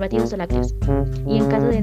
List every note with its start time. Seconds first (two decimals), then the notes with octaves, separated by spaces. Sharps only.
0.13 A#2
0.51 B2
0.88 C#3
1.26 C#3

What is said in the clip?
batidos o lácteos. Y en caso de